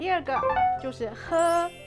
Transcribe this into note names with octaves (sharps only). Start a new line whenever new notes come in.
D6
C5
A5
F#5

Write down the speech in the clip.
第二个就是喝